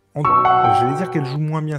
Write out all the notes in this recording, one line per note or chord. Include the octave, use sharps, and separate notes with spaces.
B2 F#3 C#6 E6
F#5
G5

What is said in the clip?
j'allais dire qu'elle joue moins bien.